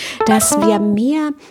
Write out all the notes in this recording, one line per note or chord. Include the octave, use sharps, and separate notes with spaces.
A4
G5
E5
D4
E4